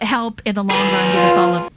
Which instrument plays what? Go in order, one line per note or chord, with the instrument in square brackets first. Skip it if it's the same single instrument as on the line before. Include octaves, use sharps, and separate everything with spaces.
[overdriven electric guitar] G#4 B4
[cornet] F4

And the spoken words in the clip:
help in the long run give us all a,